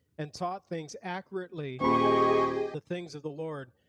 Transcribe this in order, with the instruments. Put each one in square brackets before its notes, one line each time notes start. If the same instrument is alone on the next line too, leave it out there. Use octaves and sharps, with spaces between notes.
[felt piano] D#1 B5 [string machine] G4 G#4 D#5 [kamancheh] C#6